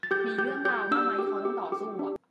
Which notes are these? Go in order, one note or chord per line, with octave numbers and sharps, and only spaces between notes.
A6
G4 G6
G4 G6
G4 G6
D4 E6
G4
G4
G4
D4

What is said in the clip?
มีเรื่องราวมากมายที่เขาต้องต่อสู้อะ